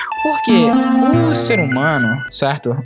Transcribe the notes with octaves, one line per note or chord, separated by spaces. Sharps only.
A5
A#3
C4
A#2
C7
F#6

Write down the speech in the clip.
porque o ser humano, certo?